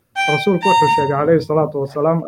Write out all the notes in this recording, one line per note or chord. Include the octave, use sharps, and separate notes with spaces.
G5
A#5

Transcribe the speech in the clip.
Rasuulku wuxuu sheegay calayhi salaatu wasalaam